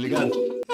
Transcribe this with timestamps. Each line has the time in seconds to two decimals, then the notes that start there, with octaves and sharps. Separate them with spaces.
0.05 C#4
0.11 F4
0.17 B3
0.22 G4
0.28 B4